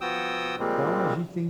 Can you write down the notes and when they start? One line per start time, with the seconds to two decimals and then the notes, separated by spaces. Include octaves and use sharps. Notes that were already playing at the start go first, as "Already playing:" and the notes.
0.01 F3 B3 F#4 G5 D#6 E6
0.59 A#2 F3 G3 G#3 A#3 C4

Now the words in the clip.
Então a gente tem